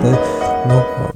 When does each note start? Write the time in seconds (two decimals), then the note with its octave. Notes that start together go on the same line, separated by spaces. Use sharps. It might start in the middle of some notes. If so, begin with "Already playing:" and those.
Already playing: F#2 D#3 F#3 A#3 C#4 G#4
0.13 B4 D#5
0.41 D#5 F#5
0.69 B4 D#5